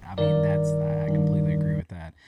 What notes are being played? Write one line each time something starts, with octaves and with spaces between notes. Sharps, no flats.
G2 D#3 A#4 D5
G2 D#3